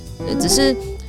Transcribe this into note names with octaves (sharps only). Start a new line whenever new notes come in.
E3
C#4
F4
G4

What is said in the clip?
对，只是